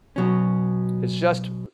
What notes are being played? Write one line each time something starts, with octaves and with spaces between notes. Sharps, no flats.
B2 F#3 C#4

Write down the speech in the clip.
It's just